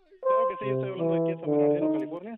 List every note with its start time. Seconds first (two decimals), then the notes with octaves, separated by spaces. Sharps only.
0.24 C5
0.63 C3
0.98 E3
1.46 D3
1.80 D#4